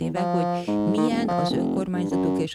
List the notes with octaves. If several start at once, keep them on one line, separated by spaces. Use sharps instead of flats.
E2
F3
G#2
D#3
E1
F3
F1
G2
F#2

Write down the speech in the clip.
éve, hogy milyen az önkormányzatok és